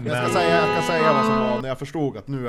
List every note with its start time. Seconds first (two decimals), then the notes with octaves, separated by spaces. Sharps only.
0.18 G#2 F3 B3 G#4
0.98 A3 C5 C#6 D#6